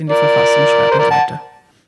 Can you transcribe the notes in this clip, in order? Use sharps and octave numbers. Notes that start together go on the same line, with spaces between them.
A#4 D5
C5
A#4 D5
F#5 A5